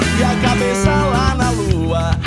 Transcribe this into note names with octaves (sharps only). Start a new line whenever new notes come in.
G#3
G3